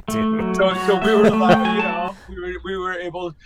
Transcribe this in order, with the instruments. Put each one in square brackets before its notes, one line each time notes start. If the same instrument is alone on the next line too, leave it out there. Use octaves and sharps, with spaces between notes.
[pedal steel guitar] A3
F#3
F#3 C#5
A3 E5
A3
G5
F#3 G#5
A5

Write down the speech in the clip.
dude. So so we were allowed, you know, we were we were able.